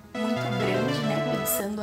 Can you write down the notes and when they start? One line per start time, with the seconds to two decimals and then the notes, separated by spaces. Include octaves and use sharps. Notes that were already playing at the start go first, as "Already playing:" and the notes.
0.14 B3 E5
0.36 B2 F5
0.52 F5
0.59 D3 E5
0.74 C5
0.81 D3
0.88 D5
1.03 D3 E5
1.25 B3